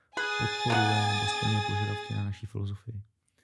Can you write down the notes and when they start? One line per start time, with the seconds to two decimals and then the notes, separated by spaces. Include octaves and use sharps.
0.17 G#4 B4 G#5 D#6 A6
0.70 A#3 B3 F#5